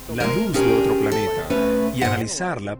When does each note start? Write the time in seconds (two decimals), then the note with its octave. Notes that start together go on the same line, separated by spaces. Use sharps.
0.20 G#3 A#4
0.54 C#4 D4 G4 G#4 A#4
1.12 A4
1.50 A3 C#4 B4
2.01 G#2 F#5